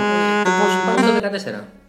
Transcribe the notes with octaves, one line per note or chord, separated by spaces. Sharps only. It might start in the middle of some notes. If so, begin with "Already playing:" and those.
Already playing: G#3
F#3
C4
A#3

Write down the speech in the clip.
Λοιπόν, ε, το πώς, Πάμε λοιπόν στο 14.